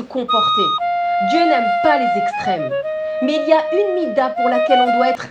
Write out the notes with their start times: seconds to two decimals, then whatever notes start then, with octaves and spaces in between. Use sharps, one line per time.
0.28 D#6
0.79 F5
2.32 G#5
2.44 F#5
2.57 D#5
2.70 C#5
2.83 D#5
4.35 F5
4.52 D#5
4.69 F#5
4.86 F5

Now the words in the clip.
comporter. Dieu n'aime pas les extrêmes. Mais il y a une mida pour laquelle on doit être